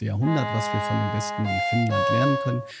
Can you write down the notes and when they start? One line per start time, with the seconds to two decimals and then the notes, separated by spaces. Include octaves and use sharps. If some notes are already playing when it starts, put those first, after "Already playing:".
0.24 G#3
1.46 F5
1.91 C#5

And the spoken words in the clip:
Jahrhundert, was wir von den Besten wie Finnland lernen können.